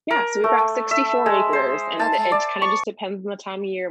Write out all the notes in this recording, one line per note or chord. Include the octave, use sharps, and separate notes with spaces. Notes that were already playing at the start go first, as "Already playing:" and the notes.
A#4
A3
E5
G#3
C5
A5
D5
C#6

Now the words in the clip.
Yeah, so we've got 64 acres and okay. it kind of just depends on the time of year.